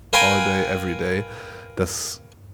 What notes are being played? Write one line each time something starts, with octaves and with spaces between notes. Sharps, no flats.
A#4 B4 F5 G5 G#5 C6